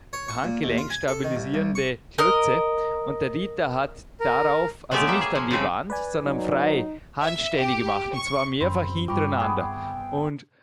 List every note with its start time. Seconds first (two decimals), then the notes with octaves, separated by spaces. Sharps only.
0.13 C#5
0.28 C#6
0.44 A#2
0.63 D#2
0.78 F4
0.90 G#5
1.08 A4
1.24 D#3
1.36 C2
1.54 C2
1.75 C#6
2.18 A#4 D#5
4.20 A#4
4.91 F#3 G#3 A3 B3 G4
5.07 G3 A#3 E5
5.21 G#4
5.35 F3
5.51 C#3 G#3 A3 C4 B4
5.90 B4 D5 G#5
6.24 F#3 D#4
7.22 E5
7.58 G4
8.14 C#6
8.61 F#2 C4 B5 C6
9.08 G2 G3 F4 G5 B5 C#6 D6
9.39 B3 G#4 E5